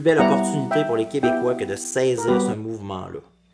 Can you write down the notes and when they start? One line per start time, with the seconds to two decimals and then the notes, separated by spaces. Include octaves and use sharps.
0.18 G3 B3 E4 G4 F#5 A#5
0.71 E5 G5
1.23 B3 E4 G4 E5 G5
2.18 A#4
2.28 G3 B3 F#4 G4 B4